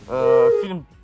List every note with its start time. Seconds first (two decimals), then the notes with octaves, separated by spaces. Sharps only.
0.19 A#4
0.52 G#4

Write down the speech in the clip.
Э, фильм,